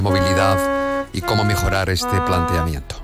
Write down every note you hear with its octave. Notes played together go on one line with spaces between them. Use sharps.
C#4
F4
B3